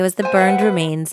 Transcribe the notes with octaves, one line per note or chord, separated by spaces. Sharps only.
C5 G#5
B4 E5 F#5
B4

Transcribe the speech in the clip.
was the burned remains